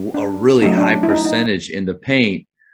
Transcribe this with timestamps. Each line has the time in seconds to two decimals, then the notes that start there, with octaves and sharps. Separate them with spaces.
0.14 D4
0.62 F#3 A3 C#4 D#4
0.78 D4
1.03 E4
1.09 D#4
1.25 D#4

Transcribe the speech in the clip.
a really high percentage in the paint